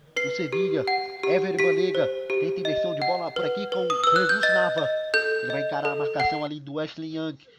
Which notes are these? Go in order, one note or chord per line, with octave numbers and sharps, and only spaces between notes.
B4 C7
G4
F#5
G4
G4 B6
C5
G4
D#5
F#5
B4
B4
D#6
B4 E6
F#6
G6
D#5 A6
D#5
A4 G6
D#5
A4
F#5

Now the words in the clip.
o Sevilla. Ever Banega tenta inversão de bola por aqui com Regus Nava. Ele vai encarar a marcação ali do Ashley Young.